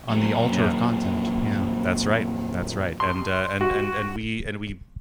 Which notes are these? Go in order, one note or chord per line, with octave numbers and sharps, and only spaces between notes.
F2 A#2 F#3
C6
F#4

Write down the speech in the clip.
on the altar Yeah. of content. Yeah. That's right. That's right. And uh, and and and we and we